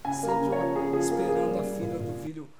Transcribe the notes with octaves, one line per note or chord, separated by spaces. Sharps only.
C#3 G#5
A#3
A#5
C#3
C#5
F3
C#3 G#4
F3 G#4
A#3 G#4
A#3 G#4
G3
G3
A#2
A#2